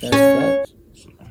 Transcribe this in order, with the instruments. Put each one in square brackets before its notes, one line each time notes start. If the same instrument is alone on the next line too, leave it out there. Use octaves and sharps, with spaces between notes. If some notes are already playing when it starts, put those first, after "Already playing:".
[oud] C#4 [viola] C#5